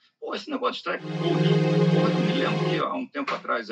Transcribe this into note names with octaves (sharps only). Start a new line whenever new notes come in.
D#3 F3 F#4 G#4 C5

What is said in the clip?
Pô, esse negócio de strike coach, porra, eu me lembro que há um tempo atrás